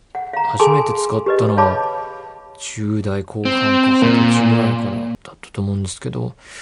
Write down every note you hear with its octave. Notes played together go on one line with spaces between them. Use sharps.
F#5
F5 A#5
G#4 A4 G#5 A5 C6
G4 B4 D#5
C#5 F5 A5 B5 D6
C4
A#2 A#3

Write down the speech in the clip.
初めて使ったのは 10代後半か20歳ぐらいからだったと思うんですけど、